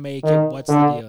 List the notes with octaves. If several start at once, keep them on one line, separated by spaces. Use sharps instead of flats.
D#3
D3